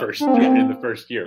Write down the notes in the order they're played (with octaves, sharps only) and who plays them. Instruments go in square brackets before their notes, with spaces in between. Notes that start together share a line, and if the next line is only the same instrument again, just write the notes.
[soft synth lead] D4
C4
A#3
C4